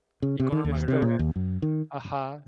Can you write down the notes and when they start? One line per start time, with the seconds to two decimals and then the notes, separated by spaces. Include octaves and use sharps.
0.22 C#3
0.40 C3
0.52 D#3
0.65 D#2
0.88 C3
1.02 A#2
1.19 D#2
1.36 F#2
1.62 D#3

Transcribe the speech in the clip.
y Conor este, McGregor. Ajá.